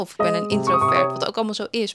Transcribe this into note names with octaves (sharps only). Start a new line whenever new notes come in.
G#3 D#5 D#6
C3
C#6
D#6
C3 C#6
D#6
C#5 C#6